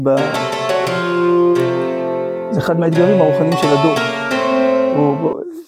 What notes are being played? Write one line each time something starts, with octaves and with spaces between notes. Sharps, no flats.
C3 F#3 A3 A#3 A#4
A3 A4
A3 A4
F#3 F#4
F3 F4
C3 F3 A3
C#3 F#3 A3
F#4
A3 A4
A#3 A#4
A2 A3 C4 C5